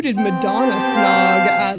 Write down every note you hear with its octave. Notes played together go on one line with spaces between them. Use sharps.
B3 C4 G5
G4 C5 A5
F5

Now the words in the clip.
did Madonna snog at